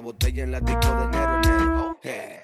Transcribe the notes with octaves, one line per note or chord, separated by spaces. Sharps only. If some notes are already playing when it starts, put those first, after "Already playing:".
A#1 A#3
E4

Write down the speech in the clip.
botella en la disco de enero, enero. Hey,